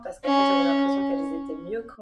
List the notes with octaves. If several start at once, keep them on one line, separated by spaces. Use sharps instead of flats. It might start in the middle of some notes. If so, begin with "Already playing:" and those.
C#4